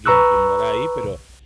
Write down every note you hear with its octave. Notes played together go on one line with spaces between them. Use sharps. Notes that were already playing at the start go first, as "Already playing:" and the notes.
B4 A#5 C#6 E6 F#6